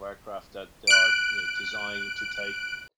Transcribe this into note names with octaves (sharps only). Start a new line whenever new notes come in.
F#6 D7